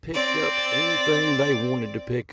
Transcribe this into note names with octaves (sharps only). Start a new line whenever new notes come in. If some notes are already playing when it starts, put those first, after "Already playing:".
C4 D5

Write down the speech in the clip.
picked up anything they wanted to pick